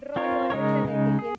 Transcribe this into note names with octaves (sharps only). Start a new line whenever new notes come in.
C4 F4 A#4 C#5
C#3 G#3 D#4 A#4 C#5
C#3 G#3 D#4
G#4